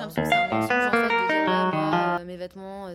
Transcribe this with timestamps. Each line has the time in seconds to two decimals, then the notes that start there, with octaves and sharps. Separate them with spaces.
0.18 D#2
0.32 F5
0.52 A2
0.70 B3
0.93 A#3
1.10 A#4
1.29 D#4
1.48 F#3
1.73 D#3
1.93 F3